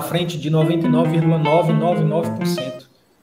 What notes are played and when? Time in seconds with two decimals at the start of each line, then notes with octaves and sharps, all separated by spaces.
0.61 E4
0.84 B3
1.05 D#3
1.22 E3
1.45 A4
1.69 A3
1.92 G#3
2.23 A2
2.41 F3
2.58 D#5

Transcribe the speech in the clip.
frente de 99,999%